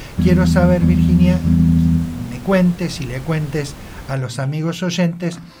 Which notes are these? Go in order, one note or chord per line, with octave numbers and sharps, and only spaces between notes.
E2 E3 G3 B3
E2 E3 G3 B3
E2 E3 G3 B3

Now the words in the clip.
quiero saber Virginia, me cuentes y le cuentes a los amigos oyentes